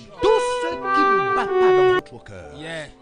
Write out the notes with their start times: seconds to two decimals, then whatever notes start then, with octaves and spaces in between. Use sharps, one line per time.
0.20 B4
0.85 G4
1.51 F#4